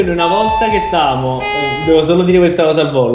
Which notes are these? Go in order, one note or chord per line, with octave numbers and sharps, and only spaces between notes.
A5
G#4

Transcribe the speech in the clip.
Una volta che stavamo, eh, devo solo dire questa cosa al volo.